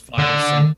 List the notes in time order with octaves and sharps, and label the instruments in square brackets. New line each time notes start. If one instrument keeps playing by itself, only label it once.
[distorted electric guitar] D3